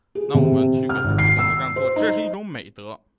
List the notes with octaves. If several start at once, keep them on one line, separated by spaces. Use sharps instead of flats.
G#4
C3
F6
G#1
C7
E6
C5
D#4